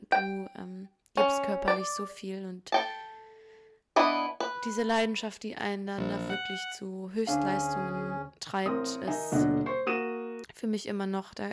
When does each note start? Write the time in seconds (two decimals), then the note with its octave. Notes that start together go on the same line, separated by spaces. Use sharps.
0.12 G5
1.17 C#4
1.68 D5
2.72 A4 G5 A5
3.96 E3 B3 D4 E4 D#5
4.40 B4
5.98 A#1
6.30 F#5
7.27 D2 C#4 D4 G#4 F5
8.66 A1 C4 A#4 D#6
9.07 D#3 D#4 E5 G#5
9.32 D#1 B2 D3 D4 D#5 F#5
9.66 C5 C#6
9.86 A#3 F#4 D#6 D#7 E7